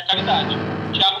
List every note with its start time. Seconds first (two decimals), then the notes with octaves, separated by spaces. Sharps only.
0.13 F#3
0.18 G2 D#3 G3 A3
0.41 B2
0.47 A2